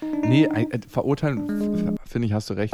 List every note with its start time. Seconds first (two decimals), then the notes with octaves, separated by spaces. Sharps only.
0.02 D#4
0.13 D4
0.23 D#4
1.37 D4
1.49 G#3
1.61 G#3
1.74 F3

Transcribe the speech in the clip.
Nee, äh, verurteilen, finde ich, hast du recht.